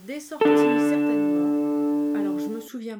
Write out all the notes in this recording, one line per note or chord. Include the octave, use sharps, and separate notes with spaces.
D4 A4